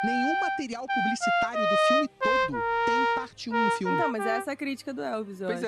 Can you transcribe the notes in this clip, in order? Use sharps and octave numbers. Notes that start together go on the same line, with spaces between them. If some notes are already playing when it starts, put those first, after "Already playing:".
Already playing: G5
G5
F5
D#5
C5
A#4
A#4
A#4
G4